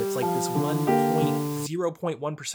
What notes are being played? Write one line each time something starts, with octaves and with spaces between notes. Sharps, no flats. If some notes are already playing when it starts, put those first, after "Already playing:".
Already playing: G3
F3
D3
A#3 G4
D3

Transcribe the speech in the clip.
it's like this 1.0.1